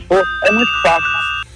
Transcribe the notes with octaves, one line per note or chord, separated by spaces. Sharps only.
D#6 G6
D6 F#6 E7
F7
D6 F#6
D6 F#6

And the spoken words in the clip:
for, é muito fácil.